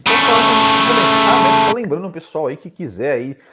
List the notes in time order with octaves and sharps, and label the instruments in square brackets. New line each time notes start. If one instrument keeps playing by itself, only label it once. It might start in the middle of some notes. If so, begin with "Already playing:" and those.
[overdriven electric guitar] C#3 A3